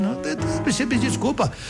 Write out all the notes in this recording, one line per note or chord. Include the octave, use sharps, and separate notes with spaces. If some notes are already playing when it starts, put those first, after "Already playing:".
Already playing: F#3
G#1 G#2 E3 G#3
G#1 G#2 E3 B3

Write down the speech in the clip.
não, não precisa pedir desculpa.